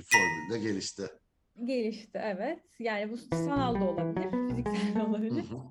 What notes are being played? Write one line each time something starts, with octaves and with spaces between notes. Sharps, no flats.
A#5 A#6 B6 D#7
E3
A#1
G3
E3
F#3
B3
B1
G#3
A3